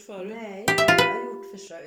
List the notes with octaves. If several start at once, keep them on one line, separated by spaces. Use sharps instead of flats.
G4
E5
F4
B4